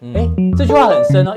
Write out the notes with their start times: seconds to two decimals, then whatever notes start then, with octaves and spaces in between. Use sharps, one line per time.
0.15 E2
0.38 F#3
0.53 F2
0.70 A4
0.91 D5
1.10 C#3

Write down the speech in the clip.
哎、嗯，这句话很深哦。